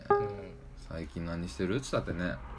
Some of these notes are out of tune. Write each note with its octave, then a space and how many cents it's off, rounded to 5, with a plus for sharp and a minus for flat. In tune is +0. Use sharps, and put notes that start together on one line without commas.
G#4 -35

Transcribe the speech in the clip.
うん。最近何してる？っつったってね、